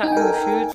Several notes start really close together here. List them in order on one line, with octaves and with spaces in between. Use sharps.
D#4 G#5 G5 A#4 A4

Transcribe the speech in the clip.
hatten gefühlt